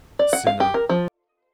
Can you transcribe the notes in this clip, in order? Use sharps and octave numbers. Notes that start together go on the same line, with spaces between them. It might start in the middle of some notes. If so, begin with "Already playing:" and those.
D5
F#5
F5
G4
A#4
F3